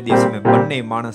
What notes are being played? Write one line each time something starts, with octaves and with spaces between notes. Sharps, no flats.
A#2 G3 C4 G4
A#2 G3 C4 G4